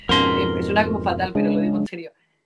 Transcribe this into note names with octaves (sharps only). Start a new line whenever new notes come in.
F2 G#2 B2 B3 C#4 A#4 C6
C#3 G#3 D4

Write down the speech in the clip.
Eh, suena como fatal, pero lo digo en serio.